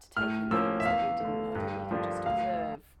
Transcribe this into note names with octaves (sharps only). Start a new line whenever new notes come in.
A2 F6
F3 A#3 C#4 E6
E5
E2 F5
D3 A3
G2
D3 F3 A#3 D4
D2 F5